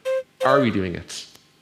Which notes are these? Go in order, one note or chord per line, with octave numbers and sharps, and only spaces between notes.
C5
C5
D5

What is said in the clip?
Are we doing it?